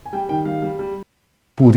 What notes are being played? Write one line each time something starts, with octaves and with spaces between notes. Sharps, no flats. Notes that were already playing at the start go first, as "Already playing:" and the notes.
G#5
G3 G5
D#3 G5
G3 F5
G3
G3